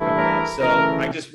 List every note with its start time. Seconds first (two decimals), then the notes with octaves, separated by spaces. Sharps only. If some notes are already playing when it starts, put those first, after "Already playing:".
Already playing: G2 E3 A3 E4
0.17 A#4
0.59 C#3 E3 A3 A#4